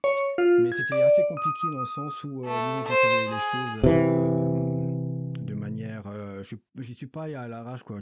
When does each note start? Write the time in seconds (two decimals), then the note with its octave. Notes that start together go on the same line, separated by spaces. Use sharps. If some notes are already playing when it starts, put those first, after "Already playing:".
0.04 C#5
0.38 F4
0.72 G#6
0.92 D5
1.37 D#6
2.47 A3
2.89 C5
3.29 G#4
3.84 C3 E3